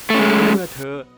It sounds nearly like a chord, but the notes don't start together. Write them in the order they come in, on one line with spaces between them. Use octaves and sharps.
A3 C#4 G#3